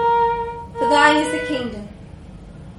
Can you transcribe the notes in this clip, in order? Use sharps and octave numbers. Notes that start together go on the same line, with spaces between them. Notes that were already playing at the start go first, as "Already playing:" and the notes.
Already playing: A#4
A#4
B4